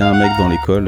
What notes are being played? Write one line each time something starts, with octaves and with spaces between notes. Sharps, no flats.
F5
F#5
A#5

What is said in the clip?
a un mec dans l'école